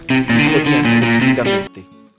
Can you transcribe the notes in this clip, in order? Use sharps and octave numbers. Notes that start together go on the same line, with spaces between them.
C3
A#2
D3
D#3
D3
A#2
A#2
C3
G3